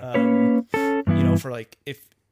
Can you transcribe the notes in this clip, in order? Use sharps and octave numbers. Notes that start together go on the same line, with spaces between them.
A#3 C#4 B4 C#5
C#4 A4
G2 E3 B3 E4